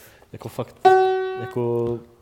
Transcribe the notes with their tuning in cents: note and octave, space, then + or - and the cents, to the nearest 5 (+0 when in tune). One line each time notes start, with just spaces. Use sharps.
F#4 +30